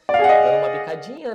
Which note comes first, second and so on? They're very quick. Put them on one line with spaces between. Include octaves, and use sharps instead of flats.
D5 F5 G#4 F#5 D#5